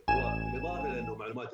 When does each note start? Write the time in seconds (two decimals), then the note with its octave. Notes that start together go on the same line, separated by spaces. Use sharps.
0.08 A1 G#5 E7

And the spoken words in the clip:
هو بالإضافة لأنه معلومات